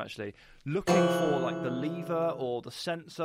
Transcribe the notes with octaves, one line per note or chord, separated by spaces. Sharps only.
C#3 E3 F3 F#5